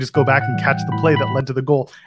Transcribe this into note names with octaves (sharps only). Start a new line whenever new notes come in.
A2 F#5
F#5
E3 G3
G5
A2 B5
B5